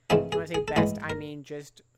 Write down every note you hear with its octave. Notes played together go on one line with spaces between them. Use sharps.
C#3 E3 A3 C4 D#4 G#4
G#4
G#4
A4
A2 E3 G#3 B3 G#4
A#4